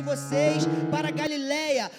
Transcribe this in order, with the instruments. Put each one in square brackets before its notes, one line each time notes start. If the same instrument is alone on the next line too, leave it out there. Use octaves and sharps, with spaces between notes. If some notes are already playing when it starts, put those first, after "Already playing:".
Already playing: [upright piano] C#3
D3
D#3
E3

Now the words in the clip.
vocês para Galiléia.